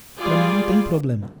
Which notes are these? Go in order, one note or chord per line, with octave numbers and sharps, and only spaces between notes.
G3 F4 G#4 D5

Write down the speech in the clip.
pra mim não tem problema.